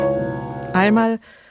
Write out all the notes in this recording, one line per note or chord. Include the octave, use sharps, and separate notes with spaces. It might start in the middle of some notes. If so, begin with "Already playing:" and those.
Already playing: C#2 E4 C#5
B2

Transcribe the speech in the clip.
Einmal,